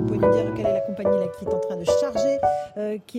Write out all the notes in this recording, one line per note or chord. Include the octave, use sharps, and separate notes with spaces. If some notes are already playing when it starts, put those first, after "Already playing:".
Already playing: B1 A2 F#3
B4 D5
C#5 E5
B4 D5
A4 C#5
B4 D5
C#5 E5
D5 F#5